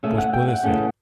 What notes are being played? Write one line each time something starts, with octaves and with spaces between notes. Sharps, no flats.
C#3 E3 A3 C#4 E5
F#5
G5
F#5
C#3 E3 A3 C#4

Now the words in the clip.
Pues puede ser.